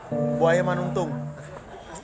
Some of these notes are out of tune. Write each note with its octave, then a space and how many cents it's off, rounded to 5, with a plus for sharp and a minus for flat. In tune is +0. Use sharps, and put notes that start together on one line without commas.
D3 +15 A#3 +40 D5 +0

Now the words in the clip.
Buaya Manuntung.